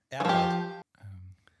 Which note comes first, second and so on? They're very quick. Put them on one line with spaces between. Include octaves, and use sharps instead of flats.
E3 F3 G4